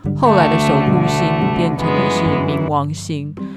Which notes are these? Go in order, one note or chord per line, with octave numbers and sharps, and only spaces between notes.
D2 D3 A3
A3
F#2 E3 G#3 B3